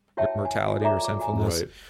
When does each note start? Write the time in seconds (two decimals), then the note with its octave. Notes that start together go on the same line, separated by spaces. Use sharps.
0.17 E4 F#4 C#5 E5 G5 A5
0.45 G#5
0.67 F4 F#4
0.81 A4 C#5 D5 E5 A#5 D6
1.05 D6
1.19 F#4 G#5 A#5